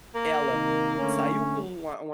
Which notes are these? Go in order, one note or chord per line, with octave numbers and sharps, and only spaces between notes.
A#3
C3 D#3 D#4
D3 A3 C#4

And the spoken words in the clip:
ela saiu com um,